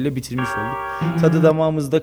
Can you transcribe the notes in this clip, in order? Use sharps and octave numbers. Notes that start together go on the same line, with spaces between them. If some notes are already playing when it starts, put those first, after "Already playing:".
G4 A#4 C#5
E3 F3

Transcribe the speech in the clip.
ile bitirmiş olduk. Tadı damağımızda